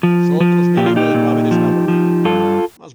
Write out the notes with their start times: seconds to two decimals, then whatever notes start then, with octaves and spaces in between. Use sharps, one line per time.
0.03 F3
0.40 F3
0.77 A#2 G4
0.86 F4
0.96 D#4 G4
1.14 A#2
1.51 F3
1.88 F3
2.25 G2 F4 A4